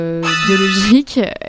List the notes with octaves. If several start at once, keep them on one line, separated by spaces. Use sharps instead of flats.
D#6 E6 F#6 A6 B6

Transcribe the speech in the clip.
biologique,